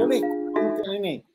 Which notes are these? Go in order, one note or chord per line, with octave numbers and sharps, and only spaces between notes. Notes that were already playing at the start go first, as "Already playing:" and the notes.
Already playing: D4 F4 G#4
F5
D#4 F#4 A4 E5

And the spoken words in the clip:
boleh kembangkan ini